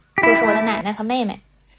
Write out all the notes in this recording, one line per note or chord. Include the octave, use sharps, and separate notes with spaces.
G4
E4
A3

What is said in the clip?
就是我的奶奶和妹妹。